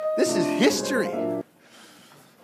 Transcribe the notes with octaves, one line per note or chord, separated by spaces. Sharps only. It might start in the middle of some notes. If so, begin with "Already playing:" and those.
Already playing: D#5
C3 F3 A3 D4
C2 B2 G#3 C4 C#5
C5
F5
A#2 F#3 A#3 D4 E5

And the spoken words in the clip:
this is history.